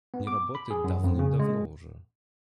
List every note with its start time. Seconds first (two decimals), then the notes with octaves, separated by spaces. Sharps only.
0.14 B3
0.27 D6
0.55 B5
0.71 G#4
0.84 F#2
1.04 F2
1.19 C#3
1.39 G#3